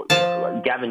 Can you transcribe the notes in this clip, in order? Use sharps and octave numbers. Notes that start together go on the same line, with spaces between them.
F3 A5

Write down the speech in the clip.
Gavin